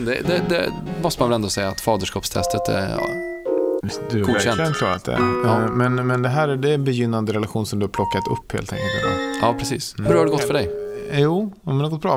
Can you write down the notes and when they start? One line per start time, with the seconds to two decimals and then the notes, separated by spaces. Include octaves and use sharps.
0.25 A#2 E3 F#3 C4 E4 G#4
0.65 A#2 A#5
0.86 F3 F#3 G#3 C#4 D#4 F#4
1.17 D#3 C#4 D#4 A#4 D5 F5
1.54 A#6
2.35 C5 F5 C6
2.95 F4 E5 B6
3.45 D#4 E4 F#4 A4 A#4 C5
3.90 D#4 G#4 A#4
4.26 G#3 B3 C4 G6 A6 G7
4.52 F2 E6
4.72 D#6 F6 A6
5.16 B3 F#4 D#6
7.95 A#5
8.74 C5 A6 A#6
9.03 C#4 A#4
10.05 G#4 D5